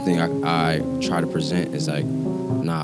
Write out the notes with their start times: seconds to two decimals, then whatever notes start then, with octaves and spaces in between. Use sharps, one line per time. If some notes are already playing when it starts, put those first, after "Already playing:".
Already playing: C#4
0.08 G#3
0.32 C#3
0.57 E2
0.80 C4
1.05 F#3
1.29 C4
1.52 E3
1.77 D#3
2.02 C3
2.25 F#3
2.50 C3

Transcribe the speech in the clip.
thing I, I try to present is like, nah,